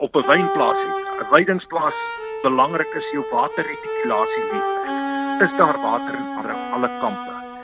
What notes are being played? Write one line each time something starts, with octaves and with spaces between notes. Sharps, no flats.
G4
A#4
A4
A#4
A4
G4
C#4
C#4
B3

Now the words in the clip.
op 'n wynplaas het. 'n Weidingsplaas belangrik is jou waterretikulasie netwerk. Is daar water in alle kampe?